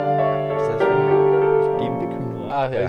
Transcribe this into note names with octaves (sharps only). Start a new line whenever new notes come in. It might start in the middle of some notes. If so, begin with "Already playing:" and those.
Already playing: D3 G3 D4 D5 F5
C#5 E5
A4 C#5
D3 G3 D4 G4 A#4
A4
G4
A#4
A4
A#2 F3 A#3 C#4